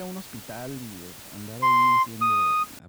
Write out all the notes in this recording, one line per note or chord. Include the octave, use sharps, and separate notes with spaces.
C6
D#6